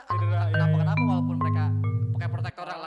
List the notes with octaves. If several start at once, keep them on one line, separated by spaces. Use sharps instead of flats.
G#2
D#3
B3
G#2
A#2
A#2